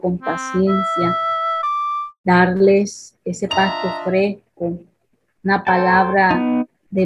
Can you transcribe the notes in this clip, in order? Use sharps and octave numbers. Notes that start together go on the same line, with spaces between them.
C4
E5
D6
D4 F4 D#5 E5 A#5 F7
A4 C5 G5 A5
B3 D#4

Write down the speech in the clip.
con paciencia, darles ese pasto fresco, una palabra de